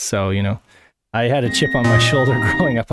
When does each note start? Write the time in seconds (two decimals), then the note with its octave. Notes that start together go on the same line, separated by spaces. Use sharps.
1.45 G#3 A#3 C4 A#6
1.84 A#2 D#5
2.28 D#2 C3 A#5